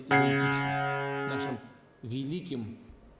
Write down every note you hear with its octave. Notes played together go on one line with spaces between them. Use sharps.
C#3 F#5 G#6 C7